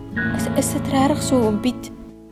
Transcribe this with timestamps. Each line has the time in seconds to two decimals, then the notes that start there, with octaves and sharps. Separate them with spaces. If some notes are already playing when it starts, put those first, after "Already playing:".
0.17 E2 A2 A#3 C#4 E4 F#6 G#6 A#6